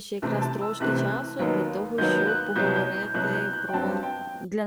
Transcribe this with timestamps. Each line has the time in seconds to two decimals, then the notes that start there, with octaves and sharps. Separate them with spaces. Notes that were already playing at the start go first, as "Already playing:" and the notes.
0.22 C2 C3 E3 A3 C4
0.41 A5
0.61 E6
0.80 C2 C3 E3 A3 C4 F#6
1.39 D#2 D#3 F#3 B3
1.98 D#2 D#3 F#3 B3 G6
2.27 F#6
2.56 C2 B2 F#3 G6
2.76 G6
3.03 G6
3.14 C2 B2 F#3 F#6
3.33 G6
3.53 F#6
3.69 G5
3.73 G2 F#3 C4 A5
4.03 G5